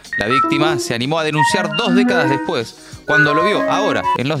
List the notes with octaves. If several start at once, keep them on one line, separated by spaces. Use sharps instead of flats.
A#6
E6
E4
F4
A#5
G#3
F6
B3
B4
D#4
D4 G#4 F#6
D#5 C6
C#4 E4 D#5
C#4
F#4 A5 B5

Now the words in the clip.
La víctima se animó a denunciar dos décadas después, cuando lo vio ahora en los